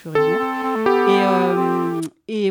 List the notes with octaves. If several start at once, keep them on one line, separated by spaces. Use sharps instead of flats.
C4 A4
C4
C4
A3
B3 G4
C4